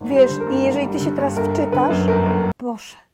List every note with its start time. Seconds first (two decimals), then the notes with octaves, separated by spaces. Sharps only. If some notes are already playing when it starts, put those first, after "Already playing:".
Already playing: G#1
0.10 G3
0.16 C5
0.29 D3
0.40 A#4
0.47 G2
0.64 G#1
0.82 G3
1.00 D3
1.18 G2
1.36 G1 A#4
1.54 G1
1.72 D3 B4
1.90 F#2
2.08 G1 A#4
2.26 G1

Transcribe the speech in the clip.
wiesz, i jeżeli ty się teraz wczytasz, Boże,